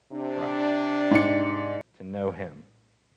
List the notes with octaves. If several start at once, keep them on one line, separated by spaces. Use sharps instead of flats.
C3 D4
G#2 D5 C#7